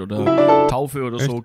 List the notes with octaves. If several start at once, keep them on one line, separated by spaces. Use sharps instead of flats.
C#3 F#3
E4 E5
D4 D5
A4 A5